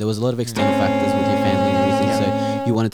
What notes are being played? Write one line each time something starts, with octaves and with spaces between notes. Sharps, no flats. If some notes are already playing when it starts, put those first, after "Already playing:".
A2 C4 C#4